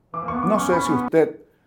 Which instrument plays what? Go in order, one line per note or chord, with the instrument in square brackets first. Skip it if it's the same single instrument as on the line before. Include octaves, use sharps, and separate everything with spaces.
[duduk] E3 [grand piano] D6
[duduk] A#3
[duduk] B3 [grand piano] C#6
[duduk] B3 [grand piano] D6
[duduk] C#4 [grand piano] C#6
[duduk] C#4 [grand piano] B5
[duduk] B3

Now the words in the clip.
No sé si usted